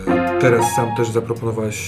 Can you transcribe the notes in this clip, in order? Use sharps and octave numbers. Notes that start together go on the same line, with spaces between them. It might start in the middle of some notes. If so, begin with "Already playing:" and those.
F3 C4 F4
G#5 A#5